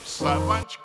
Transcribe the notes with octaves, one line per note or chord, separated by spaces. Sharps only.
F2 D#3 C4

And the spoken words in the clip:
servant,